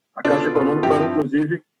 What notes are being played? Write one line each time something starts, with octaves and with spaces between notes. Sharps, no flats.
B2 B3 D4 F4 A4
B2 B3 F4 A4
G2 F3 C4 E4 G4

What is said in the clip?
a Caixa Econômica estava, inclusive,